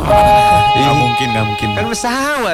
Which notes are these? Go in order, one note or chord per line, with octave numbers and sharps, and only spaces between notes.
G#4 D#5 G#5